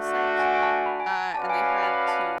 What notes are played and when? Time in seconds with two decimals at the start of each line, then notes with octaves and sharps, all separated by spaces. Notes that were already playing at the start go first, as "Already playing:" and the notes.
Already playing: A3 D4 F#4
0.15 F#5
0.39 G#5
0.54 G#5
0.63 A5
0.86 B5
1.00 G#5
1.11 A5
1.34 C#4 F#4 B4 D5 F5 A5
1.50 G#5
1.59 A5
1.83 B5
2.08 A5